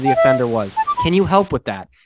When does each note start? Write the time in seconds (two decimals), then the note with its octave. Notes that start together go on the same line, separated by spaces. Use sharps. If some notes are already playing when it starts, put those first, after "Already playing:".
0.05 G5
0.16 E5
0.77 A5
0.87 D6
0.97 B5